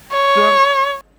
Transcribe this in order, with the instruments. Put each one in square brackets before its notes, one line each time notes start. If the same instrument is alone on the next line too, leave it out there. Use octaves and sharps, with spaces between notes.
[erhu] C#5